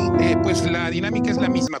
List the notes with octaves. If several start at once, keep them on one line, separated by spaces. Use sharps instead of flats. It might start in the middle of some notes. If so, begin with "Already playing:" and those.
Already playing: E2 G2 B2 F4
B2 E4
B2
E3
E3
A2 B3
A2 C4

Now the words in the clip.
eh, pues la dinámica es la misma.